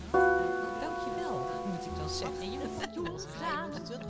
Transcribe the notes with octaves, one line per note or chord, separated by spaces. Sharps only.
B3 F4 F#4